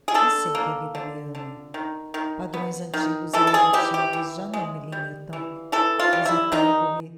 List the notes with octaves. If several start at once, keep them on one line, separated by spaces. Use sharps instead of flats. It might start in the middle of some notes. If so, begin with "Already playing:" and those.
G#4
D3 A4
A#3
D3
D3
D#3
D#3
B3
D#3
E3 A4
A4
G#4
E3 G4
G4
E3
G#3
G3
E3
E3 A4
F4
G3
E4
D#3 D#4